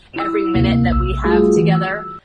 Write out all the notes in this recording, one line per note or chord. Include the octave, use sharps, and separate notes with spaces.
E4 E6
D2 C3 A#3
A#1 E6
G3 A3 F4 F#4 G#4
E3
E6